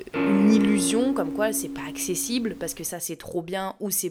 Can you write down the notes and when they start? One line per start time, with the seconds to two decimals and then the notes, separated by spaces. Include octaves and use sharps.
0.14 C#4 F4 A4 A#4